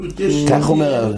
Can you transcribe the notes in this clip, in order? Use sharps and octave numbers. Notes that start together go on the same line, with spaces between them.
D3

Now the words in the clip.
כך אומר...